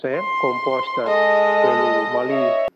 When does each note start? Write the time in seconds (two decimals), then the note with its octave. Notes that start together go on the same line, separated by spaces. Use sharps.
0.15 C6
1.07 G#3 A4 D#5
2.29 C#5 E5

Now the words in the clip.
Sahel, composta pelo Mali,